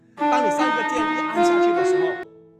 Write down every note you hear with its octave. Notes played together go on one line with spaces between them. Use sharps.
D4
D#4
D#4
F4
F#4